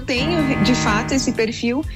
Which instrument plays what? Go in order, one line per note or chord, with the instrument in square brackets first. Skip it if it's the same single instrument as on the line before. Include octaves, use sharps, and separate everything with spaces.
[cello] D2 D#3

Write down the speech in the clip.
tenho de fato esse perfil